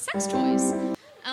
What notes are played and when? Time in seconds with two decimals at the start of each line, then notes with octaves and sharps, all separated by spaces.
0.14 G3
0.33 C4 E4 G4
0.51 G3
0.68 C4 E4 G4